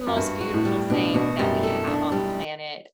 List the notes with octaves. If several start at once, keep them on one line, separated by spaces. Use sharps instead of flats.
F#2
G2 F#4
F#4
A2
G3
B2 D4
B2 F#4
F#2 G3
A4
D4
G3